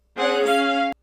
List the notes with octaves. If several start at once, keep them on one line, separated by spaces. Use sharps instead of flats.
C4 G#4 F#5
C#4 F5